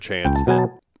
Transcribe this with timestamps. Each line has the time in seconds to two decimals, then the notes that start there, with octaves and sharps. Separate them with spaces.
0.25 C#2 G5
0.36 A5
0.47 B2 F#3 B3 G#5
0.58 A5